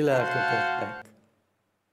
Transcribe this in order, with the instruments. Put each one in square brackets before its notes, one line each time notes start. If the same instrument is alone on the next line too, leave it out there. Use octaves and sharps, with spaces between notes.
[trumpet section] F#4 C5 F5 F#5 A5